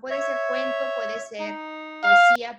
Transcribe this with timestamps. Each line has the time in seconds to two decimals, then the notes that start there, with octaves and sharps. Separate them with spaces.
0.10 C#5 E5
1.39 D#4
2.03 F5